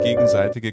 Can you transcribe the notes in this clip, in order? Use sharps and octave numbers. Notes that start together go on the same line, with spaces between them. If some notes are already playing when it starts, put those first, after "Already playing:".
Already playing: G2 F#4 A4 B4 C5 D5
D5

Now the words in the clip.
gegenseitige,